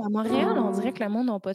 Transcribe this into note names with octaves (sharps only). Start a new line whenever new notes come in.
G3 A#3 F#4 A4